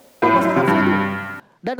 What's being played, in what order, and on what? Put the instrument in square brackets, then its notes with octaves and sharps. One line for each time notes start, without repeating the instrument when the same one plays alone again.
[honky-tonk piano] A2
F#2
F#2
C3
G2